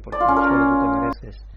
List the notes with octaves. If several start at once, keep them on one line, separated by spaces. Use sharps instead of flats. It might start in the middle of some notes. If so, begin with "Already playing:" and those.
D5
F4
C#4
A#4